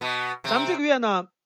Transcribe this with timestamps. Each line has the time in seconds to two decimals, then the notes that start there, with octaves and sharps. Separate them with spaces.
0.01 B2 B3
0.44 C3 C4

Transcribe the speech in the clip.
咱们这个月呢。